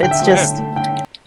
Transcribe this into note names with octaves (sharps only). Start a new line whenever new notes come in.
D3 G5
E5
A3 G5
D3
A3
D3 G5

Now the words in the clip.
No, it's just. ahead.